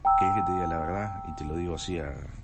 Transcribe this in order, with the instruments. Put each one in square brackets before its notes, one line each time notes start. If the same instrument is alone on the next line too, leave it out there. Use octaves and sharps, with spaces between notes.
[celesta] G5 A#5 E6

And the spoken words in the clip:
¿querés que te diga la verdad? Y te lo digo así